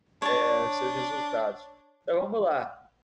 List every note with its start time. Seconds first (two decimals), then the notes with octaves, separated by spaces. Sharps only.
0.22 D4 C#5 A5